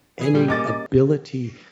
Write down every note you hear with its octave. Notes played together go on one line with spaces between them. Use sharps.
E3 G#4 C7
A#2 G3
A#3 C#4 D#5 D6 A6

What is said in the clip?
any ability